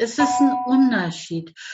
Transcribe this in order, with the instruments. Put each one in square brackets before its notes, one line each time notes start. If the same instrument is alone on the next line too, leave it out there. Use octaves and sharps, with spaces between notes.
[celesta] F#5 B5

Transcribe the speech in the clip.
Es ist ein Unterschied,